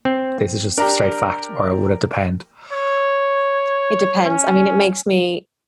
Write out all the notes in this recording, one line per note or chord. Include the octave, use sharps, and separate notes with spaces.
C4
D4 G4 A#4 A#5
C#5
C#4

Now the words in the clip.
this is just a straight fact, or would it depend? It depends. I mean, it makes me